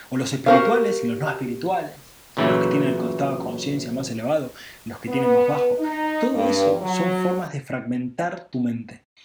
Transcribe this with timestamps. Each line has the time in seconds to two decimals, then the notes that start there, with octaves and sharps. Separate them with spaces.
0.46 F#4 G4 A#4 C5 F5
2.37 A#2 C#3 E3 F#3 A3
5.08 B3
5.78 D#4
6.34 G2
6.82 F#3